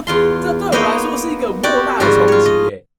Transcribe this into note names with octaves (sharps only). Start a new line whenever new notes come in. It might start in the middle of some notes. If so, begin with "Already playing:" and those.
E2 F4 C6
A#3 B3 D#4 C5 C#5 D#5
C4 F#4 G4 D5
G#2 F3 G3 F#4 C5
F4 C#5
D#5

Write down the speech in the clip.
这对我来说是一个莫大的冲击耶。